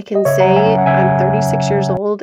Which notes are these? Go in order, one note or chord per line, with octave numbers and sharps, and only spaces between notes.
D#5
C#3 C#5 E5
F#5 A#5
F#3
E5 G#5
C#4
F#5
C#3 E5 G#5